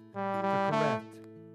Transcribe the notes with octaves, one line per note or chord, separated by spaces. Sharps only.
G3
G3
A3